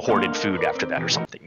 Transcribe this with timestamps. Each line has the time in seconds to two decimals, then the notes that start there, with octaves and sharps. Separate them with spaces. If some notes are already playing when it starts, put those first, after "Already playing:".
0.08 D#2 A#3 D4 F5 F#5 C6
0.32 A4 A#4 D#5
0.53 A#4 B4 D5
0.75 C4
0.98 B2 D#3 E3 B3 G4
1.11 E3 A3 D#4 F4 F#4 A#4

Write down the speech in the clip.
hoarded food after that or something